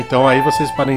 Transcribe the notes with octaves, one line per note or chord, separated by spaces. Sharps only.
F#5
C#5
A5